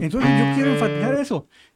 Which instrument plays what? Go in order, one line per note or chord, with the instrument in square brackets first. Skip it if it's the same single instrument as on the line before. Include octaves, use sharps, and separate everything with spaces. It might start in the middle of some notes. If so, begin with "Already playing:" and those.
[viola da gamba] C#3
D3